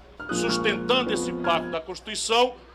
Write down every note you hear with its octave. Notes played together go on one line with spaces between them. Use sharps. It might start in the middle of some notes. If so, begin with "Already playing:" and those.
F6
A#2 F3 G#3 D#6 F#6
C#6 F6
F2 F3 B3
F6 G#6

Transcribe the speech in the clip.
sustentando esse pacto da Constituição,